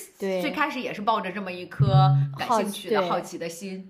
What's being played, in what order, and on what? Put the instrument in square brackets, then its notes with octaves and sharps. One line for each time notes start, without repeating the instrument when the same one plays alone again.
[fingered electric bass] C#3
A#2
C#3